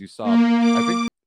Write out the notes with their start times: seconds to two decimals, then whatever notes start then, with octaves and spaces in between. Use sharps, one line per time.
0.23 A#3
0.58 D6